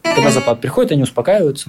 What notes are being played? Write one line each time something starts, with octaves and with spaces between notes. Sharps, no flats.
E4
D4
A#4
A3
C#4